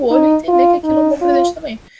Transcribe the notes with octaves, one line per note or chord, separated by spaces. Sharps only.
D#4
F4
D#4
F4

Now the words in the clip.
olho e entender que aquilo é um bom presente também.